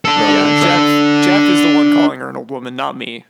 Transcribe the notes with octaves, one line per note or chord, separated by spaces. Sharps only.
D4 A4